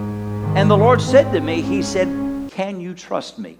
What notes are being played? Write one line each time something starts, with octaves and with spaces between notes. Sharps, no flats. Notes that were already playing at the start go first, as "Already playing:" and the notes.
Already playing: G#2
D#3
G#2 C4
C#4